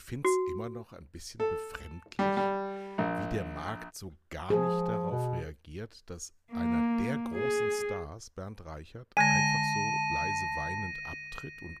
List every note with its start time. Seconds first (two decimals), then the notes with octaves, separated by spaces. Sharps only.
0.25 F#4
1.40 A4
2.19 G3
2.37 G3
2.98 A#1
4.50 F3 G#4
5.11 B2
6.53 A#3
7.34 G#4
9.17 D3 G#3 G#5 A5 A#6 D#7